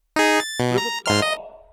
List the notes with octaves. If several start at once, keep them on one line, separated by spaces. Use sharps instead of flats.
D#4 G#4
A6
B2
A#5
G#2 C6 F6
D#5